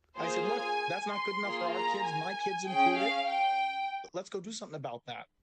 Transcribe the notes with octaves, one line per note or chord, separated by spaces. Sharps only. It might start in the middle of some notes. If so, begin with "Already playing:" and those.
A#3 F4 G#4 C5
G#5
C6
A#3 F4 G#4
A#5
G#5
G#4 G5
C#4
F5
G5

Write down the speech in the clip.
I said, look, that's not good enough for our kids, my kids included. Let's go do something about that.